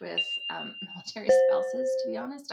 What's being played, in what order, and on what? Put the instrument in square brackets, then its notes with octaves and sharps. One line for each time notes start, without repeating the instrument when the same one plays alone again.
[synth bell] F7
C5